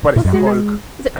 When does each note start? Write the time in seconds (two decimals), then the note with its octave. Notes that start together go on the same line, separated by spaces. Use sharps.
0.16 A#2
0.25 F#2
0.33 G#3